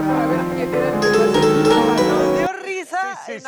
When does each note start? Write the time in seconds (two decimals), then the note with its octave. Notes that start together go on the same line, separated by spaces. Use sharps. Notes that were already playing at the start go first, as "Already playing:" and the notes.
Already playing: D#3 G3 D#4
0.10 C4
0.30 F3
0.52 C4
0.73 D3
0.93 G#3
1.02 G#4
1.14 F#3 A4
1.34 D#3 A#4
1.43 A4
1.56 D#3
1.65 A4
1.71 A#4
1.77 A#3
1.98 F#3 B4
2.19 C#4